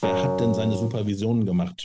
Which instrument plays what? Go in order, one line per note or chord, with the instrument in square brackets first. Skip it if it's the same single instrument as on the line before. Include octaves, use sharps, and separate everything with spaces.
[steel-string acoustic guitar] F#2